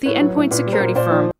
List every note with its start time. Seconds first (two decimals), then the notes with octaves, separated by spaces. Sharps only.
0.05 A2 B4 C#5
0.21 F#3
0.36 A2
0.51 A#2 B4
0.66 G3
0.73 A#4 C5
0.80 A#2
0.95 A#2 C5 D5
1.11 F3